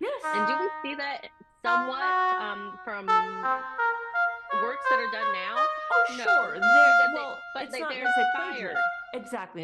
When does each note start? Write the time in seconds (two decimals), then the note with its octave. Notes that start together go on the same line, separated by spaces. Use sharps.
0.24 D#4
1.66 F4
2.01 F#4
3.08 A4
3.43 C4
3.79 A#4
4.14 F5
4.50 C#5
4.85 C5
5.21 C#5
5.56 D#5
5.92 F5
6.27 F5
6.63 F5
8.05 F#5
8.75 F5